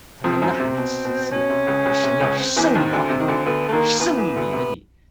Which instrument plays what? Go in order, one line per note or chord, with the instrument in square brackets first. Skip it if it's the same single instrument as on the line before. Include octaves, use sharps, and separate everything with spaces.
[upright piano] F2 F3 [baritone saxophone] C4
[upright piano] F#2 F#3
C3
B2
B2
[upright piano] B2 [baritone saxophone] C#4
[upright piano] C3
C#2 C#3
C#2 C#3
C3
C#2 C#3
[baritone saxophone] C4
[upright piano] E2 E3
D#2 D#3
D2 D3
C3
D#3
D2 D3
[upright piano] D2 D3 [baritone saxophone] B3
[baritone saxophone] A3
[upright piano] D#2 D#3 [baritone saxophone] A#3
[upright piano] E2 E3 [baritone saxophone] B3
[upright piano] E2 E3
D2 D3
C3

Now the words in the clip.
他说那还是其次的，他说神要圣化你，圣别你，